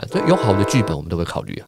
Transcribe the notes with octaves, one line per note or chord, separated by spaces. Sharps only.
D#4 E4 G4 A4 B4 C5